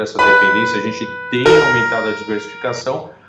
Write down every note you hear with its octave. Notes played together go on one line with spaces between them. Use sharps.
B4 B5
A#4 A#5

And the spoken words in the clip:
essa dependência, a gente tem aumentado a diversificação,